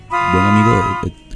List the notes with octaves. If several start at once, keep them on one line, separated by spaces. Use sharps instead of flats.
F4 B5 D#6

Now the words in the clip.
buen amigo de, de,